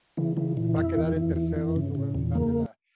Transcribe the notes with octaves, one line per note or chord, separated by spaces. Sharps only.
C#3 E3
C#3 E3
A#2 E3
F2 E4
E2 E3
F2 E3
E2 E3
F2 E3
G2 C#3
A2 C#3
E2 A#2
C#3 A#3